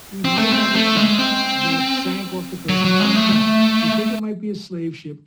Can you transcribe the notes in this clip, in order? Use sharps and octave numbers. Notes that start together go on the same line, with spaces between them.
C4
A3
C4
A3
G#3
C4
F#3
F#3
G#3
A3
A3